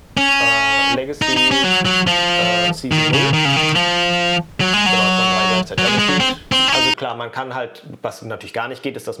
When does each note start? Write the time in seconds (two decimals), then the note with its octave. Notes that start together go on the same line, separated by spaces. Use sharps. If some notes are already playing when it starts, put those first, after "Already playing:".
0.17 C#4
1.22 D#4
1.37 D#4
1.51 C#4
1.64 F#3
1.85 F#3
2.07 F3
2.92 D#3
3.13 C#3
3.33 D#3
3.45 C#3
3.56 D#3
3.76 F3
4.61 F#3
4.73 G#3
4.86 F#3
5.78 F#3
5.87 G#3
5.99 G#3
6.09 F#3
6.20 C4
6.52 C4
6.68 C#4
6.72 D#4